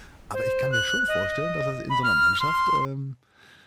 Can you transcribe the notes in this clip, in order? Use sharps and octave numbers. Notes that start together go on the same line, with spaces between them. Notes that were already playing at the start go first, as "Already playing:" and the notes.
C5
F#6
D#5
B5
F6
C6